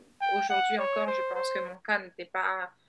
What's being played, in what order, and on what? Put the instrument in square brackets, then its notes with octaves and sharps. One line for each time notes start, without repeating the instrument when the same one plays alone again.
[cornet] G5
F#5
C#5
C5
C5